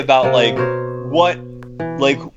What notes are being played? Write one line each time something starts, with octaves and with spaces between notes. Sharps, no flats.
C3 A#3
B2 A#4 C5 C#5
E3